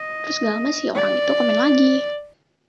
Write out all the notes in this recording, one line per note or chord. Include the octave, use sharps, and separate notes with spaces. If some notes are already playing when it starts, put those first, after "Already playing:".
Already playing: D#5
D5